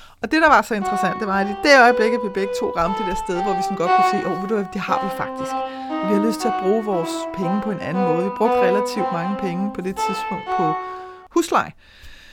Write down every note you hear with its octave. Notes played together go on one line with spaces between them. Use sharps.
F#4
G4
B4
B4
A4
G4
F#4
C4
C4
D#4
F#4
E4
C4
B3
B3
C4
A4
F#4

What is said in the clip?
Og det, der var så interessant, det var, at i det øjeblik, at vi begge to ramte det der sted, hvor vi sådan godt kunne se, åh, oh, ved du det har vi faktisk. Og vi har lyst til at bruge vores penge på en anden måde. Vi brugte relativt mange penge på det tidspunkt på husleje.